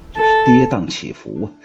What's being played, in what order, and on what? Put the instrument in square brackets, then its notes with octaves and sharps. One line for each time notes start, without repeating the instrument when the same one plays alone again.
[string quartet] A4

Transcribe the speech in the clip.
就是跌宕起伏啊，